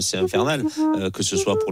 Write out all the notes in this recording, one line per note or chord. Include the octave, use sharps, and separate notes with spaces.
F#4
F#4
D#4
D#4
G4
A4